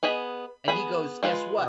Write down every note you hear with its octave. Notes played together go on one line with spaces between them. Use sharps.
B3 G#4 D#5 B5
B3 G#4 B5
G#3 F4 B4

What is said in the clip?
And he goes, Guess what?